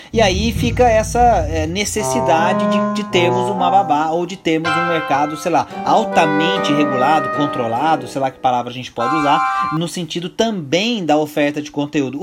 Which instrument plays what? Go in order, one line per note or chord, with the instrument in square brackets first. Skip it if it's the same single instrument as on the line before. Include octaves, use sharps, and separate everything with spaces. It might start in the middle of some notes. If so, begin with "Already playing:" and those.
[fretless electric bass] D#1 A#1 G3
D#2 F3
A#1 G2 D#3 F3
A#1
F2
[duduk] C3
G#3
B2
C4
[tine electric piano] C5 F5 G5 C6 E6
[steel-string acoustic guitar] F#3 G4 G5 [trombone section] G3
[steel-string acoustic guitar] E2 [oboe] B4
[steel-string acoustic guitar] A3 D4 G4 [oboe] D#5
[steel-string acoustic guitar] D#3 F3 G3
[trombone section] B1 [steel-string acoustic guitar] G#4 G#5
[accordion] G5 C6 D6 E6 F6